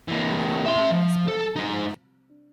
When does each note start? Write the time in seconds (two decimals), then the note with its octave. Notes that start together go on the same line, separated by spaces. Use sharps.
0.08 E3 A#3
0.66 E5 C6
0.92 F3
1.28 A4
1.56 G#3 D#4